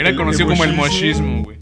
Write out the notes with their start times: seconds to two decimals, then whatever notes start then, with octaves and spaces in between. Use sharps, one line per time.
0.20 D#2 D#3 G#3 A#4 A#5
0.42 G#4 G#5
0.67 F4 F5
0.89 A#4 A#5
1.12 D#2 D#3 G#3 G#4 G#5